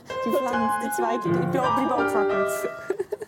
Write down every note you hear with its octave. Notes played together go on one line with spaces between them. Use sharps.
C5
G#5 C6 F#6
D1 F3
G#5 A#5 B5 D6 G6
D4 G4 F6
D#5 E5 D6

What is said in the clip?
die Pflanzen, die Zweige, die die, Bautruckles.